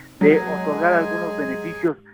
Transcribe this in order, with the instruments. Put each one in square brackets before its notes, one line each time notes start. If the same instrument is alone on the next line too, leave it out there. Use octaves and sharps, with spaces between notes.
[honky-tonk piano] F#3 [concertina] G#4 G#5
[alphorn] G#3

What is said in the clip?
de otorgar algunos beneficios